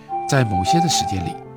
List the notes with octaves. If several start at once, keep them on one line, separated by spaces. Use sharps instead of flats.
G5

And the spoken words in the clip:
在某些的时间里，